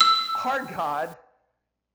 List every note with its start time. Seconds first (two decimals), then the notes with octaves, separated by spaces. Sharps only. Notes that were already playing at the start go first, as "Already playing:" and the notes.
0.01 E6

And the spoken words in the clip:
our God,